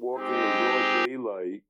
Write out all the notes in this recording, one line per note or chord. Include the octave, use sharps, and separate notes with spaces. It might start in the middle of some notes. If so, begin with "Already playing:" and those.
G#3 C4 D#4 G4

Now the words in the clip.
walking in broad daylight